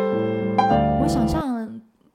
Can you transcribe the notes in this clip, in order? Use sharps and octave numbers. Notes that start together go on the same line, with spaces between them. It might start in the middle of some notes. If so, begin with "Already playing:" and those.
Already playing: G3 A4 C5
A2
G3
G5
D2 D5 F5
E3